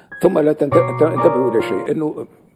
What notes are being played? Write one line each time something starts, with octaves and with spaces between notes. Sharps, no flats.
G#6
B2 C#5 A#5 D6 C7
G#4 A#4 D5 A#5 C#6 D6
F4